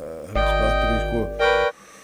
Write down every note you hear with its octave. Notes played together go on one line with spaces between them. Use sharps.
G#1 D5 D#5 G5
A#4 B4 D5 G5 C#6 F#6